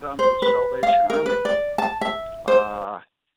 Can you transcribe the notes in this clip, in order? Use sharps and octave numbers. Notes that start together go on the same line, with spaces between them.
C5
B4
F5
A#4
B4
D5
A5
E5
C5